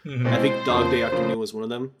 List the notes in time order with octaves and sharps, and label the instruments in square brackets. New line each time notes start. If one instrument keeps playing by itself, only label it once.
[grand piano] B2 G#3 C4 E4 [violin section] C5
[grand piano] F2 C#3 F3 A#3
C#3 F3 A#3